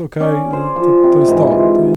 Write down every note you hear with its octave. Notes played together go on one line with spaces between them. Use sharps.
C#4 D5
G#4 C5
F3
C3
G#2 E3
F4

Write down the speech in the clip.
ok, to, to jest to. To, i